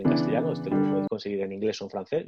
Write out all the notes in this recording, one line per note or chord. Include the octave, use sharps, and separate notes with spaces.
C#3 E3 B3 D4
D3 G3 D4